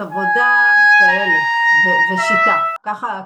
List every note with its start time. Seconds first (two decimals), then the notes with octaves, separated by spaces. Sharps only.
0.11 G#5
1.09 A#5
2.18 E5